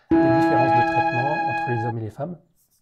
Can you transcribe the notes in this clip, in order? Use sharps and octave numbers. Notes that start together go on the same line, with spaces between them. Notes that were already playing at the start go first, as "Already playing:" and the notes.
E4 G#5